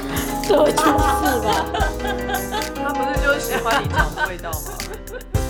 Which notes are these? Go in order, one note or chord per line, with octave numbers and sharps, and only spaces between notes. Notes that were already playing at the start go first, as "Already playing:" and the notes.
Already playing: C#3
E2
G#3 A4
G#2
E3 A4
G#2 G#4
G#3 G4
G#2
E3
G#2
B2
B2
G3
G3
B2 D#4
B2 C#4
G3 C4
G3 A#3
G3 A#3
F2
D3
F2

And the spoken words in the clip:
这就是吧。他不是就是喜欢你讲的味道吗？